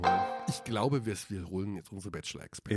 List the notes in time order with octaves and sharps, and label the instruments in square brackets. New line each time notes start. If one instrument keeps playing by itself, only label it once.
[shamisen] A#3 C5 G5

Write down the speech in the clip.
holen? Ich glaube, wir, wir holen jetzt unsere Bachelor-Expertin.